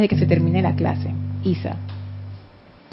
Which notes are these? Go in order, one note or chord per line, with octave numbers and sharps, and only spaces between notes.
G2 D3 B3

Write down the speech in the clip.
de que se termine la clase. Isa.